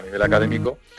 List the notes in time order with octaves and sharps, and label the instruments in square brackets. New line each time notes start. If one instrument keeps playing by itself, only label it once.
[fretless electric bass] G#2 D#3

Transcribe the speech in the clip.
nivel académico,